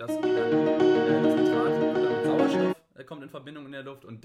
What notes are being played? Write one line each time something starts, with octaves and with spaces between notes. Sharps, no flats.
D#4
F#4
A#3
D#3
D#4
F#4
A#3
D#3
D#4
F#4
A#3
D#3
D#4
F#4
A#3
D#3
C#4
F#3